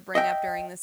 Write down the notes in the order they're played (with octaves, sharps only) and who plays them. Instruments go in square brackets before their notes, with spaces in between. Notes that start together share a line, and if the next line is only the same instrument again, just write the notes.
[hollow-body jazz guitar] D#5 E5 G5